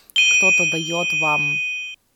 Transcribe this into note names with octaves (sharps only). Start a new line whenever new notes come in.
D#7 G7